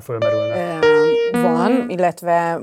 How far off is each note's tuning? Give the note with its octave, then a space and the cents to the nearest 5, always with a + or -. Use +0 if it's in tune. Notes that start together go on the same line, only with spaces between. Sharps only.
D5 +5
A#4 +0
B3 -45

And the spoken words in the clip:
fölmerülnek? Van, illetve